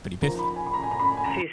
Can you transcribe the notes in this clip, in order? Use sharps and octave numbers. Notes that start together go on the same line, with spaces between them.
F3 A#3 D#4 A#5
A#5
B5
G#5
B5
A#5
G#5
A#5
B5
G#5
A#5